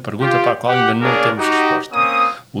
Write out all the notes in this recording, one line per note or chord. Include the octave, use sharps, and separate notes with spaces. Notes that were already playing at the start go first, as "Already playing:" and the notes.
F4 G4
G4 F#5
A#3 D4 G#4 A#4 C#5 D5
D#4 F#4 G4
A#3 C4 C#4 D#6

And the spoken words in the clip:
pergunta para a qual ainda não temos resposta. O